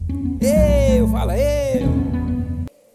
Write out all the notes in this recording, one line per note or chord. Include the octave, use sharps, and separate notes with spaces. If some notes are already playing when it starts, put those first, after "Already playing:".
Already playing: F#1 E2
C#4
B3
A3
B1 A2 F#3
A3
B3
F#1 E2 B2 C#4
B3
B3
B3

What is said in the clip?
Eu, fala eu.